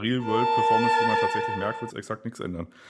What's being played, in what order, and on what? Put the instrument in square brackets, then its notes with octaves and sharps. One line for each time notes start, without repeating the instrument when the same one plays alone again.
[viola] A#4 A5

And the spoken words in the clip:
Real-World-Performance, die man tatsächlich merkt, wird es exakt nichts ändern.